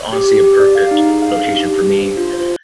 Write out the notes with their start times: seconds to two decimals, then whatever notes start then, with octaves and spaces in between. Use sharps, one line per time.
0.13 G4
0.28 G4
0.44 G4
0.60 D5
0.75 F5
0.91 D#4
1.07 G#4
1.22 F5
1.39 D4
1.54 G4
1.70 G4
1.86 D4
2.01 C5
2.17 F4
2.33 C5